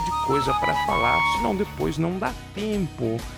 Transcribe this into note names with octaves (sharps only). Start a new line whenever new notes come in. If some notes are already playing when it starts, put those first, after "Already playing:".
Already playing: A#5
D#6
E6
G#5 D#6
B5
B5
B5 C#6
A#5